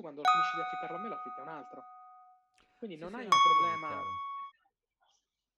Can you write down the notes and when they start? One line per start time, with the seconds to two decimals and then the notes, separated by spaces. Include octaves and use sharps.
0.25 F#5 D#6
3.32 C#6